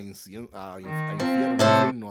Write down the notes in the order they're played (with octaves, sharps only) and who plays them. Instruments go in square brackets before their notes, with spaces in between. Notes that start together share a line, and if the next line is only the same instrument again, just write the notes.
[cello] D#3
[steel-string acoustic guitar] F3 [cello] C4
[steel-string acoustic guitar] A2 A4 C5 [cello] C3 A3